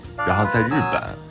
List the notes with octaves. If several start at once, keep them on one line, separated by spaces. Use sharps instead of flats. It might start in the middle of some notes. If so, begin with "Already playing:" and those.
D4 D5 F5
F4 B4
F#3 G#5 D#6 E6